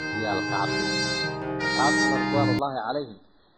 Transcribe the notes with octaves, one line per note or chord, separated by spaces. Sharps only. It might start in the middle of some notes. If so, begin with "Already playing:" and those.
Already playing: D#2 D#3 C4 C5
G#2
G#2
C3
C2
C2
C2
D#3
C2
D#4 A#4
C2
G#3
D#4 F4
A#2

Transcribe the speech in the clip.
iyo alka cabsiga asxaabtuna ridwaanullaahi calayhim